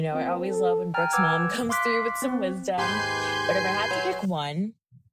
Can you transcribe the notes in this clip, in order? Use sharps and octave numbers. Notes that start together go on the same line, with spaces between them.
F3 A#3 C4
A4
G5 G#5 A#5 F6 A6
B4 F#5 D6 E6 G#6
F5 C6 D6 F#6 B6
C4
D#2 G#2 G4 B4 G#5 C6 G6
F#3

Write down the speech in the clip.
know, I always love when Brooke's mom comes through with some wisdom. But if I had to pick one,